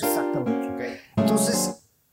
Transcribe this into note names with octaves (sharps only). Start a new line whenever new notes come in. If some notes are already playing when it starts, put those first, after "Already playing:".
D4 F4 G4 A#4 D5 F5
A#3 C4 C#4 F#4
C#3 F#3 G#3 A3 G#4 C#5
D#2 F#3 D4 G#4 C5